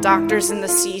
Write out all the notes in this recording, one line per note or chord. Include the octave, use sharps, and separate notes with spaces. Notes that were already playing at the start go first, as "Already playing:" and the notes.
Already playing: G#2 E3
E4
F4
A4
F4